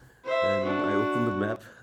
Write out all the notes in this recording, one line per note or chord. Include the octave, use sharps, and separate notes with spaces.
C5 E5
D4 F#4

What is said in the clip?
And I open the map